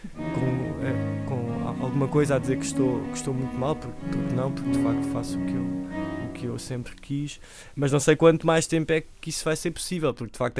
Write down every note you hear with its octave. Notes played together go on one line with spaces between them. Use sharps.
D#2 C#3 E3 D#4
G#2 D#3 C#4
F#2 D#3 A#3
B3
E2 D#3
C#4
D#2 D#3 C#4
B3
D#2 D#3 B3
F#2 C#3 E3 C#4
E2 B2 C#4
F#2 D#3 C#4
F#2 E3 D#4